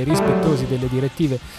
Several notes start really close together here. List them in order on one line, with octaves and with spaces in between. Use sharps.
E4 G3 A4 A3 F#3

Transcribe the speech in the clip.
e rispettosi delle direttive